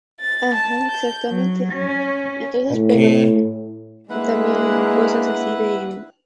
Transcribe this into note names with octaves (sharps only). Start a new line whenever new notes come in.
A6
A5
G6
F#3
C#4
A2
G#3 A#3 D4 E4 B4 F#5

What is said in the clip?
Ajá, exactamente. Entonces, pero y también cosas así de